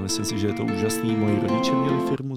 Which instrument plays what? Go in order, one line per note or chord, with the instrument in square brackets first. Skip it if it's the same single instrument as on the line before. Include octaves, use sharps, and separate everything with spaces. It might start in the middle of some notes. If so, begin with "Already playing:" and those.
Already playing: [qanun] A#3 A4
E4
A#3
A#3
A4
E4
A#3
F3
C4
A3
F3